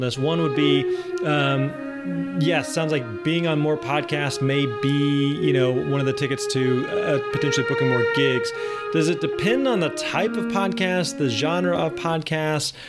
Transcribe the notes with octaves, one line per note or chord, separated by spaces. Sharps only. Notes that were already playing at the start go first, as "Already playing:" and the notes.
G#4
F#4
F4
D#4
C#4
C#4
D#4
F4
F4
F4
G#4
F#4
G#4
G#4
G#4
A#4
G#4
G#4
F4
D#4
A#3
C#4
F4